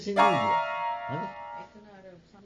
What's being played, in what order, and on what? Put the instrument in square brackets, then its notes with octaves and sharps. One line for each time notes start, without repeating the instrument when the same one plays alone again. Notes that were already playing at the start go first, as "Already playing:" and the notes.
[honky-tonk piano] D5 E5 F5 G#5 A#5 C#6